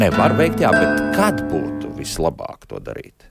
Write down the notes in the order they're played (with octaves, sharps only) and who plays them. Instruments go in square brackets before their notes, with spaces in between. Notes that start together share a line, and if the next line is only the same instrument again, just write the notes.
[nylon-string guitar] G#2 A3 [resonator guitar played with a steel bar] E3 B3
[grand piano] D2 [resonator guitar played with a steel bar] B3 E5 [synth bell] G6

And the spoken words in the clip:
Ne, var veikt, jā, bet kad būtu vislabāk to darīt?